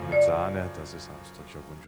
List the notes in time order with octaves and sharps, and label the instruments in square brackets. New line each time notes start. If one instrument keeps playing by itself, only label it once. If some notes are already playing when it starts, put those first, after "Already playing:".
Already playing: [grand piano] F#2 C#3 F3 A3
[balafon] D5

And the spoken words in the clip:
mit Sahne. Das ist ein ausdrücklicher Wunsch